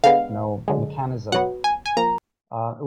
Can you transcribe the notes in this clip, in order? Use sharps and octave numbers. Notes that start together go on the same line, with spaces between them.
D3 G#3 B3 F5
F#2 D3 G#3
B2 F#3 B3 F#5
G#5
G#5
F3 A#3 A#5